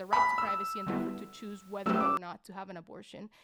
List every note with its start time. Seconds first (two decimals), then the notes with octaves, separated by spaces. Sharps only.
0.13 B5
0.38 E6
0.87 D3 G3 B3 E4 A4
1.86 F#3 A3 C#4 G4 B4 E6
2.01 D6